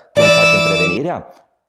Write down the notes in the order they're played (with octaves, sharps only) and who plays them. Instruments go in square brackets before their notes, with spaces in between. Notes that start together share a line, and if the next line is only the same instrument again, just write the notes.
[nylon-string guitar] E3 D5 [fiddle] D6 E6